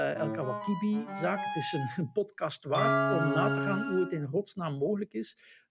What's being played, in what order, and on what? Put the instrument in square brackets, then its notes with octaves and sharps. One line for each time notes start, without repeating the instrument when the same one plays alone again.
[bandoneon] A2
G#3
B5
D3
G3
G#5
[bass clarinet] C#3 [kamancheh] C#4 F6 [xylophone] E5 D6